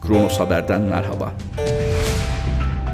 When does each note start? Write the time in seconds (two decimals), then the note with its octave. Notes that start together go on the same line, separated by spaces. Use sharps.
0.04 E2
0.13 F2 C3 C4
0.32 G2
0.50 F2
0.67 G2
0.85 G2
1.58 D3 D4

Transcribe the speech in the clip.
Kronos Haber'den merhaba.